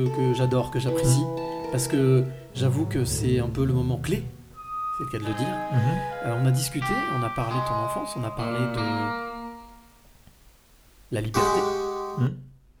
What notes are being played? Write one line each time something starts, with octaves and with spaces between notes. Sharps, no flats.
A4
E3
A5
A#4
E5
G#2 F#3
D2 A2
D#2
B2
D#6
G#3 C4 D#4 G#5
G#3 B4 G#5
F5
G4
G#3
A#2
A#3
G#3 F#4 G4